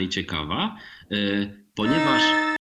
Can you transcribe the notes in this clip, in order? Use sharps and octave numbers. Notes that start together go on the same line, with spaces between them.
D#4 E6 A6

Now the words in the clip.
i ciekawa, e, ponieważ